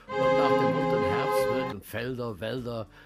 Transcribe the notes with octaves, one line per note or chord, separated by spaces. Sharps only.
C#3 E3 C4 G#4 C5
G#4 C5
C3 F#3 C4